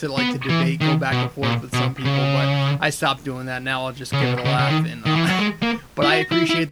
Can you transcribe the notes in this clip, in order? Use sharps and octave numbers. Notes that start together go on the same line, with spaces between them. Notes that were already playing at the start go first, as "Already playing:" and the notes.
B3
E3
D#3
B2
A#2
B2
C#3
C#3
B2
C#3
C#3
D#3
D#3
E3
F#3
G#3
A#3
E4
F#4
E4
E4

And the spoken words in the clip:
to like to debate, go back and forth with some people, but I stopped doing that. Now I'll just give it a laugh. And uh, but I appreciate